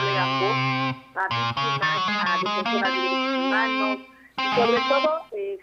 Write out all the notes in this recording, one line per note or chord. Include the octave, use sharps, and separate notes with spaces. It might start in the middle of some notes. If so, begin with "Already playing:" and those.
Already playing: C3
A#2
C#3
D#3
F#3
G#3
F#3
G#3
A#3
C4
C4
G#3
A#3
C4